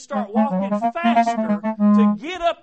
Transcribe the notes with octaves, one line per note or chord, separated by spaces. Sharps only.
G#3
A3
F#3
G3
G#3
A#3
A#3
A#3
A#3
A3
G#3
A3
G#3